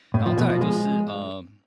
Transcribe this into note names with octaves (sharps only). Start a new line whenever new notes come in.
A2
F3
B2
F3
G#3